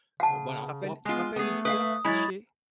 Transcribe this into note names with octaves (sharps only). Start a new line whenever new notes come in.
C#3 F#5 A5
G#3 B3 F4
A3 B3 G#4
B4 E5 F5 D#6
F#3 G#3 E4 C#5 B5 A6